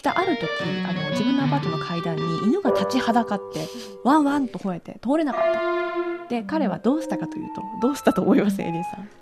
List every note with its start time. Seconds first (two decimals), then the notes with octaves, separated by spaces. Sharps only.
0.09 F5
0.22 A#4
0.43 D5
0.60 F#3
0.96 C#5
1.13 B3
1.40 D3
1.63 G4
2.18 G4
2.65 G4 B4 D5
5.32 F4 E5 F5 D6
6.36 G3
6.66 C5
6.99 D#4
7.42 A5
7.81 E6
8.16 G3
8.60 G#5